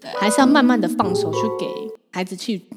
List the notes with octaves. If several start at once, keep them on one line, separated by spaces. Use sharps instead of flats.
B4 D5 B5 D#6 F#6
A#3 B3 D#4
A2 G4 G#4
F#4 A4 A#4 C5 B5 C#6